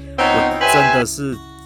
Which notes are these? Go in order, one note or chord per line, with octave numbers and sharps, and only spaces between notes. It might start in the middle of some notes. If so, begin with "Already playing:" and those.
B3 C4 D#4 F4 C#5
G4 B4 C5 E5 G#5